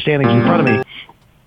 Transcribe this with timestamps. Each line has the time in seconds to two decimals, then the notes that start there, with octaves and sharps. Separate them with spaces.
0.24 A#2 G3
0.45 E3 A3 C4
0.67 C3 G4 G#6 E7